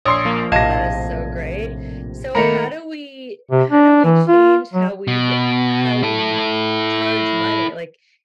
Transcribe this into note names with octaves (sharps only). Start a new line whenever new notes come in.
A#1 C#5 C6 D#6 E6 C7
F3 A#3
A#1 A2 C3 D#5 F5 A5 G#6 A#6
D#3 A3 A#3 A#5 B5 A#6 C#7
C3
D4
E3
F4
F#3
B2
E4 A4